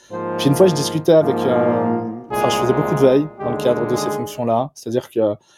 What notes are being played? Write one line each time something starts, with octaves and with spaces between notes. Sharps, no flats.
G#2 F3 A#3 C5
G#2 F3 A#3
C2 A#2 G#3 G#4
D#2 D3 G#3 G4
G#4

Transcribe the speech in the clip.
Puis une fois, je discutais avec, euh, enfin, je faisais beaucoup de veille dans le cadre de ces fonctions-là, c'est-à-dire que